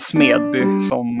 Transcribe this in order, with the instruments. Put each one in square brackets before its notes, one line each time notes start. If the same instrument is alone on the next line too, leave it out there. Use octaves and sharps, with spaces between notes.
[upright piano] D4
G3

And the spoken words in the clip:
Smedby som